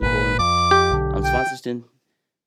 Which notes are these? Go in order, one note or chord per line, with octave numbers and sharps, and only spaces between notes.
G#1 A#2 B4
F2 D6
G4
B1 D3
G5